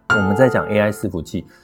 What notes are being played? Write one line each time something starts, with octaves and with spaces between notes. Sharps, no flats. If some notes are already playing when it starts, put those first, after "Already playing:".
G#4 A4 F#5 F6